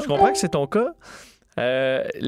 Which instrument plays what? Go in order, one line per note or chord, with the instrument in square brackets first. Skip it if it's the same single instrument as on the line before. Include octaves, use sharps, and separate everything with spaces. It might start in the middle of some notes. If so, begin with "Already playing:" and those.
[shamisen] E4 G4 G5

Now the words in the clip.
Je comprends que c'est ton cas. Euh,